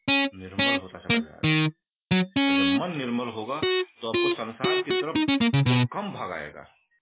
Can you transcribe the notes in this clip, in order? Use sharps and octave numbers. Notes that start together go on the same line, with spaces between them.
C#4
C#4
A#3
D#3
F#3
C#4
F#4
F4
F#4
F#4
D#4
C#4
A#3
C#3
B2